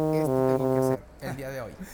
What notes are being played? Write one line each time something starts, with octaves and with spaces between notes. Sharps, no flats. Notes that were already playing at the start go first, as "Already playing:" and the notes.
Already playing: D#3
C3
C3